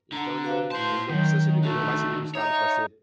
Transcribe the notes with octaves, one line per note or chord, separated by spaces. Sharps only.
D3 F#5 A5 A#5
F#4 B4 F5
E4 C5 A5
D#3 F#3 C#5 G5
D3 D#3 A3 F#4
D#4 C#5 E5